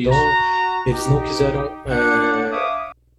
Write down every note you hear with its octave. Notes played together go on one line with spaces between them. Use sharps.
F#4 A#5
D#4 G4
D4 F#5
C#5 E5 F5 D6 D#6